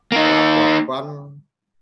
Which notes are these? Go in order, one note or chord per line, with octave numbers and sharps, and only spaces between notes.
A#3 D#4